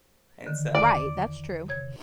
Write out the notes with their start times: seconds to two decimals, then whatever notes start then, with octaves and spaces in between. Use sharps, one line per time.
0.47 D3 D#3
0.75 E2 D5
1.69 C3 C#5 G#6